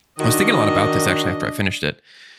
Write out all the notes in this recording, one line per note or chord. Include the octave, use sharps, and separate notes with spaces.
D#3 D4 F#4 D#5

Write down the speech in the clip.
I was thinking a lot about this actually after I finished it.